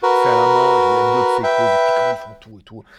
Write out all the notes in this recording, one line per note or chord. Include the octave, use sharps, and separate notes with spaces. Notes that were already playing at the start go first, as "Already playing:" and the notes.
F#4 A#4 B4
B4 E5 G5